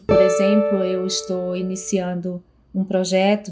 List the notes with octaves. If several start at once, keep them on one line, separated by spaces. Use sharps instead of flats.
A4 D5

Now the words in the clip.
por exemplo, eu estou iniciando um projeto